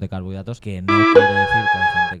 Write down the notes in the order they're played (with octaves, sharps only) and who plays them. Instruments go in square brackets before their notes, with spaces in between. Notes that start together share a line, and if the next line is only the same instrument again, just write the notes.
[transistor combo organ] E4 D6
[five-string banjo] B4 [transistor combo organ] G#5